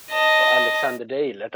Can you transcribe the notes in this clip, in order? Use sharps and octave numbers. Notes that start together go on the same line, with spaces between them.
D#5 A5